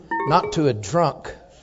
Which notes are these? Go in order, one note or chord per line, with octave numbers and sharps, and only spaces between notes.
E4
G4
G#4
G#4